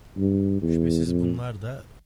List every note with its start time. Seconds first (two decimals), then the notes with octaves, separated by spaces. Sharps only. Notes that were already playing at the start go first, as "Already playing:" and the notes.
0.18 G2
0.62 E2
1.06 F2